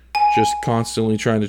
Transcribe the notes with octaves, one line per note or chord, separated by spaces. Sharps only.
G#5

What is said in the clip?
Just constantly trying to